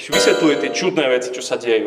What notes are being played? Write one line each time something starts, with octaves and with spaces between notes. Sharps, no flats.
A#3 D4 B4 D#5 F5 G5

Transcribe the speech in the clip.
Vysvetľuje tie čudné veci, čo sa dejú.